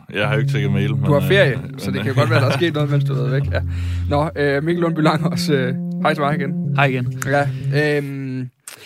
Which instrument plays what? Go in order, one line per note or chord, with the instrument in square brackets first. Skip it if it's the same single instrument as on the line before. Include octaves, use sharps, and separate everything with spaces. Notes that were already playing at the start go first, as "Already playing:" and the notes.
[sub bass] C#3
C3
A#2
C#3
F2
F#3
F3
F#3
F3
C#3
C3
C3
C3
C3
C#3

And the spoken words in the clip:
Jeg har jo ikke tjekket mail. Men, Du har ferie, øh, så det men, kan jo godt være, der er sket noget, mens du har været væk. Ja. Nå, øh, Mikkel Lundby Lang også. Øh, hej til mig igen. Hej igen. Ja, øhm,